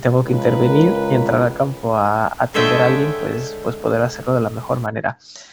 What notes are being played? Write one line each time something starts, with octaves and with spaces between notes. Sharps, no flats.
C#2 A#4 B4
D3 G#3 A4 C#5 E5 G5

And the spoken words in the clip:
tengo que intervenir y entrar al campo a, a atender a alguien pues, pues poder hacerlo de la mejor manera